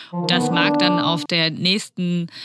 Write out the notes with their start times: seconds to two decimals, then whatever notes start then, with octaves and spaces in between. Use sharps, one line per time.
0.13 F3
0.22 D#3
0.31 B3
0.41 D#3
0.50 D4